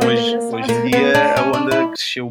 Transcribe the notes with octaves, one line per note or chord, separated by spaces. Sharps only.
A#3
A#3
B3
D4
C#4
D4
E4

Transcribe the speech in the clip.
uh, hoje, hoje em dia a onda cresceu